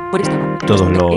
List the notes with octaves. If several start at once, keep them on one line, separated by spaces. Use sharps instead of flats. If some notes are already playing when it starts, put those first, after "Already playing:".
Already playing: F4
D#3 G3 C4
D#3 G3 C4 F4